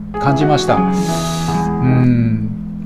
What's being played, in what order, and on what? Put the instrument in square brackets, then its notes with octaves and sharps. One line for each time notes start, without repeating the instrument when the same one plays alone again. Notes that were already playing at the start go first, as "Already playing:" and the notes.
[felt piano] G#4
E3
F#4
C#3 G#4
E3
E2
D#3